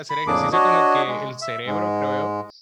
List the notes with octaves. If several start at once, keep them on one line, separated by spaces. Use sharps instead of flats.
B5
F2 A2 A#3 D4 G#4 D6
D4 F#4 C#5 D#5
G#3
E5
G#2 G#3